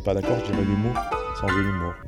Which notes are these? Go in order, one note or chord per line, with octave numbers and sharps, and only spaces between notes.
D4 E4 F4 G4 B4
A2
F5 G5 D6
A4 B4 D#6
C6 F6 F#6 A6 B6 C7